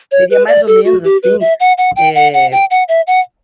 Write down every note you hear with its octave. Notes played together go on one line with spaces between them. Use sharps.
C#5
B4
D5
A4
F#4
G4
B4
E5
F#5
F#5
G5
F#5
F#5
G5
F#5
E5
F#5